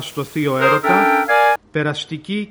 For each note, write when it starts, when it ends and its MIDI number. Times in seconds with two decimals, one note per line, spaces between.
0.60 0.75 68
0.60 0.75 70
0.60 0.75 72
0.84 1.22 61
0.84 1.22 62
0.84 1.22 69
0.84 1.22 70
0.84 1.22 76
0.84 1.22 79
1.28 1.52 70
1.28 1.52 74
1.28 1.52 77
1.28 1.52 80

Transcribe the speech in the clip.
στο θείο έρωτα, περαστική